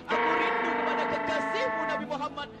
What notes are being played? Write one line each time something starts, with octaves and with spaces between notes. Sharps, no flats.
A3 A#4